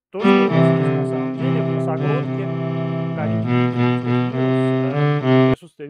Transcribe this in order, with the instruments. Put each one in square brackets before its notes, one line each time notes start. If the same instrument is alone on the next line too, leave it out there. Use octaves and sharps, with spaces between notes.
[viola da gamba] G3 B3
C3 E3
D3
C3
C3 E3
D3
C3 E3
A2
B2
B2
B2
C3
D3
C3